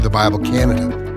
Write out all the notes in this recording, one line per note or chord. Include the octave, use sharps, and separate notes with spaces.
D#4
B3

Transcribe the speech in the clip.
the Bible Canada.